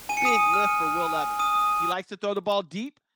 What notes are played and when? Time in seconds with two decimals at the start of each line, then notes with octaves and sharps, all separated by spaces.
0.09 G#5 D#7
0.17 C#7
0.25 D#6 D#7
0.54 F6
0.97 G#5
1.39 D#6 F6 D#7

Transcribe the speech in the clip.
big lift for Will Levis. He likes to throw the ball deep.